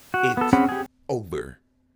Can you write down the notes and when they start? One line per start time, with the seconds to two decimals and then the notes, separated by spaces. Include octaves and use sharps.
0.14 F#4
0.37 B3 A4
0.53 C4 C#4 G#4 F#5 B5
0.69 G4 G#4